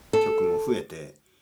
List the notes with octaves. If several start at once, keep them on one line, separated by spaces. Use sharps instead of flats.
A4